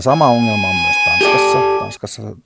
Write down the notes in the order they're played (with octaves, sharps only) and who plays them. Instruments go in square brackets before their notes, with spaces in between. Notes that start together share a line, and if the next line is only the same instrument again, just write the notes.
[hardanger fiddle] G#5
[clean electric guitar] G4 A4 D5